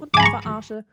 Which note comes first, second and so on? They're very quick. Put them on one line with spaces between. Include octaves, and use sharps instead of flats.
D6 G#5 B5 A#5 C#6